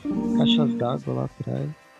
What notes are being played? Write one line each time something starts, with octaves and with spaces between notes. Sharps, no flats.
D4
G3
A#3